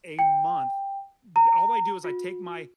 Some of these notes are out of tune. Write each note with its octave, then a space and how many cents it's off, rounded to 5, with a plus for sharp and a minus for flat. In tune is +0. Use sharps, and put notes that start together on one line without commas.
G5 +10
A#5 -25
F#4 -45